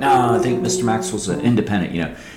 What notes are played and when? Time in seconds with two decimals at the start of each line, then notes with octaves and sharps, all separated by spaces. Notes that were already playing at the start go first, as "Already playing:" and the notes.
0.05 F#4
0.15 F4
0.26 F#4
0.36 F4
0.47 F#3
1.30 D3